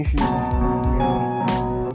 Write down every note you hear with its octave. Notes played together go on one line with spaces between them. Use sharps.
B2 F#3 A5
B2 F#3
B2 F#3 G#5
B2 F#3